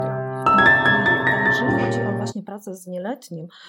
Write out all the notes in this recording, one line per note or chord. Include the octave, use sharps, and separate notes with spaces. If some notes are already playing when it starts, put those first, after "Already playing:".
Already playing: C3 G3
E6
G#6
A6
G#6
A6
A#6
A6
A#2 G3 A#3 C#4